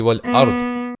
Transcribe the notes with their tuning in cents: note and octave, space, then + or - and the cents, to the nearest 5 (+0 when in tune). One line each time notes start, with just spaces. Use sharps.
B3 -20